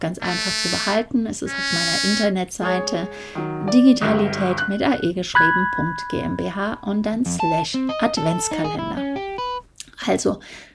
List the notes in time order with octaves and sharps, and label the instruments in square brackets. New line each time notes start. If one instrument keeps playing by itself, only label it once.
[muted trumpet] A3
C#4
[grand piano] G#3 G#4 C#5
D#3 F#3
D5
G1 C#2 G2
F#6
[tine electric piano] B5 F#6 G#6
[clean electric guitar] F2
A5
C4
D#5
A4
D#4
G#4
E4
C#4
G4
B4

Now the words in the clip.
ganz einfach zu behalten. Es ist auf meiner Internetseite digitalität mit ae geschrieben.gmbh und dann slash Adventskalender. Also